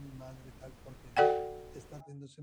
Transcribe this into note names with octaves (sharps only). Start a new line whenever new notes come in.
F#4 A4 D5 F#5 G5